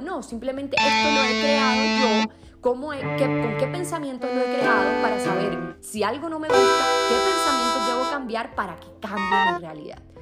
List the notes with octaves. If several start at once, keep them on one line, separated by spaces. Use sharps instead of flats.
A3 A5
D3
B3
A3 D4 G4
E2 F3 F#4
E4 G4 B4
A#5 C#6 D#6
G4 A4 A5 A#5
F4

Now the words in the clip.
No, simplemente esto lo he creado yo, cómo con qué pensamientos lo he creado para saber si algo no me gusta, qué pensamientos debo cambiar para que cambie mi realidad.